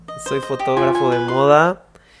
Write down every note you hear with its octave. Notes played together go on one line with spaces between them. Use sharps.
D#5
C5
D#5
G4
F4 G#5
G#5
B4
C6